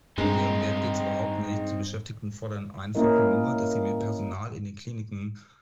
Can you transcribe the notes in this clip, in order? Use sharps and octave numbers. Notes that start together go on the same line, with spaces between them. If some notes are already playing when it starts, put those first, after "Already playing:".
G2 G#3 C4 D#4
A#3 C#4 E4 A#4 D#5